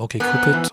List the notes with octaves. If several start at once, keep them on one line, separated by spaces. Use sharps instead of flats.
G#2 B3
E3